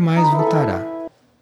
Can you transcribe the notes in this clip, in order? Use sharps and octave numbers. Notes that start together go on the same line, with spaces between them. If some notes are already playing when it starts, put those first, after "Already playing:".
D#4
B4
E4
A4
G#5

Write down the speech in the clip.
mais voltará.